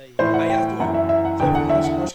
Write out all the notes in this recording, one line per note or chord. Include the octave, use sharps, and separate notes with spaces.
A2 E3 C5
F#5
G5
F#2 E3 F#5
E5
E5
F#5
E2 D3 G5
F#5
E5
F#5